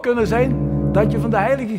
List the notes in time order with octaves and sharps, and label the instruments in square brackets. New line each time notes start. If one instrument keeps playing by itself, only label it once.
[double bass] C#2 D3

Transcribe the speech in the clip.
kunnen zijn dat je van de Heilige